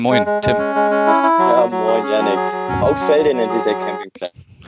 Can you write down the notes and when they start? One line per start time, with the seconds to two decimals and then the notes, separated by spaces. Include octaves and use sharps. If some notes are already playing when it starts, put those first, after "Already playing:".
0.10 G#3
0.26 G#3
0.42 G#3
0.58 C#4
0.75 G#3
0.91 C#4
1.07 E4
1.23 E4
1.39 F#3
1.55 F#3
1.71 F#3
1.88 G#4
2.03 C#4
2.19 F#3
2.36 G#4
2.52 F#3
2.68 C#4
2.84 C#4
3.00 F#3
3.16 F#3
3.32 F#3
3.49 G#4
3.65 F#3
3.81 G#4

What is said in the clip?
Moin, Tim. Ja, moin, Janik. Augsfelde nennt sich der Campingplatz.